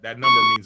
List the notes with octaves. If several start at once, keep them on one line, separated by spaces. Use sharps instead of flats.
C#6